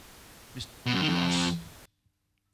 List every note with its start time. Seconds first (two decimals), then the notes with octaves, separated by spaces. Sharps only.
0.86 B2
0.94 F#2
1.01 D#3
1.09 F2